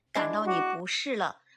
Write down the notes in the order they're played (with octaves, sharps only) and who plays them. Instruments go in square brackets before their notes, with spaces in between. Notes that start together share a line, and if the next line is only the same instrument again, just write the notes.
[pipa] G#3 D4 E4
[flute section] F#4 D6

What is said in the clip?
感到你不适了，